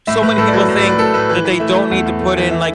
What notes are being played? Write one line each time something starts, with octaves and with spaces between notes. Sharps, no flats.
A2 E5
A2 B4
A2 A4
D5
F#3 B4
A2
D5
A2 B4
A3 A4
A2 B4
E3 B4
E3 B4
A3 E5
A3
E2
E2
A3
E3
E5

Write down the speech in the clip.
so many people think that they don't need to put in like